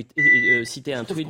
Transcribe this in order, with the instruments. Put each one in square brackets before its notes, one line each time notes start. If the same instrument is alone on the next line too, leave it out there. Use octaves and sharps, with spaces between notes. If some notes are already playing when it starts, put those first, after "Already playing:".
[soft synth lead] B6